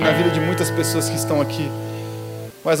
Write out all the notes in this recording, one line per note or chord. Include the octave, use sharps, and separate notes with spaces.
A2 E3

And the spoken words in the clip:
na vida de muitas pessoas que estão aqui. Mais